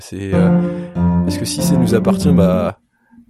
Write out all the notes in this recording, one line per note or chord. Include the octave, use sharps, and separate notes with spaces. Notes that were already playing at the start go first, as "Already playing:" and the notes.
D2 D3 F3
F2 F3 F4
D4
D2 D3 F3 C4
A3
G3
G3
F2 F3 G3
G3
A3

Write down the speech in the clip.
C'est parce que si c'est nous appartient, bah